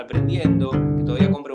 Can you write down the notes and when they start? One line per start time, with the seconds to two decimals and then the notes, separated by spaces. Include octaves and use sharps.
0.13 B1 A2 C#3
0.45 D#2 A2 F3 C#4
0.71 G1 C2 D3
1.19 G2 C#3 F#3 G3